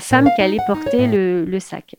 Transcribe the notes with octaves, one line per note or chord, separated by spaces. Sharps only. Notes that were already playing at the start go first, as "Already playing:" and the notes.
A#2
F5
D#4
F#5
D#4
C#5
A2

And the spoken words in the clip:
femme qui allait porter le, sac.